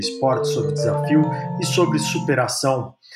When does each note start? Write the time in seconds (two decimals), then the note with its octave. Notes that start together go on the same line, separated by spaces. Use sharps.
0.03 C4 A#4
0.23 D3
0.33 A4
0.43 D3
0.63 D3 A#4
0.78 D5
0.84 D3
0.94 A5
1.04 F3 A5
1.23 C3 A#5
1.44 F3
1.63 C3
1.84 A3 A#5
1.99 F3 A#5
2.14 A5